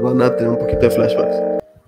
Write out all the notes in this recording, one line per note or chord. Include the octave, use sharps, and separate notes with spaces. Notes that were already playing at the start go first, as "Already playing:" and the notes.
Already playing: F#3 A4 C5
A#3
A#4 D5
D#4
F#3 A4 C5
F#3 A#4 D5
A#3 D#5 G5
D#4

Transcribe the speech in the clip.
Van a tener un poquito de flashbacks